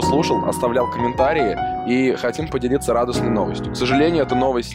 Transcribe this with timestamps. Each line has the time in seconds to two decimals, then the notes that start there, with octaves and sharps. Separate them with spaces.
0.02 F2 D#3 F#3 A#5
0.80 B5
0.99 A#5
1.19 G#5
1.39 F5
1.57 F#5
3.13 B1 B2 G#3 D#4
3.91 F5
4.30 F#5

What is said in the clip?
слушал, оставлял комментарии, и хотим поделиться радостной новостью. К сожалению, эта новость